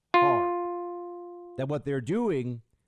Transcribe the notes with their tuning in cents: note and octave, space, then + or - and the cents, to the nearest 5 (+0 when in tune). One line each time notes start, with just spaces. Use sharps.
F4 +5